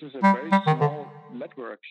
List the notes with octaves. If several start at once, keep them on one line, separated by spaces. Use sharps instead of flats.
G3
G3
D#3
D3